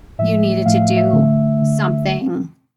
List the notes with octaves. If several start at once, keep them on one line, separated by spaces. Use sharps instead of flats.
A2 F3 A3 E5
A2 F3 A3 F5
F5
E5
D3 A3
D3 A3